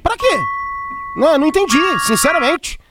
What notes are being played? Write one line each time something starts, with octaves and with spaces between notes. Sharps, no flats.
C#6 B6
C#6 D6 F6 G#6 A#6 F7
E6 F6 B6 D7 D#7